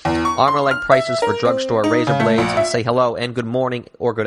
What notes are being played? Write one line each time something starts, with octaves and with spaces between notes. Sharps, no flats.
E2
C#6
C6
F6
E5
A#4
C4
D#4
C#3
A3
A#1
E5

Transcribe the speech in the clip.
armor leg prices for drugstore razor blades, and say hello and good morning or good